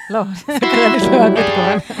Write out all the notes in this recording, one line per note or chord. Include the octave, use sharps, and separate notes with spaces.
E4 F#4 C6 E6
F#3 G3
D4 G4 G#4